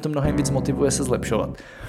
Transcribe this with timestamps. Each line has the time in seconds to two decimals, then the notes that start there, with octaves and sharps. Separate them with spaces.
0.25 C#2 F#2 B2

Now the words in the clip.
to mnohem víc motivuje se zlepšovat.